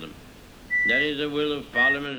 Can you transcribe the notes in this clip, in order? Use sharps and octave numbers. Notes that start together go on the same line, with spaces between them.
B6
A#6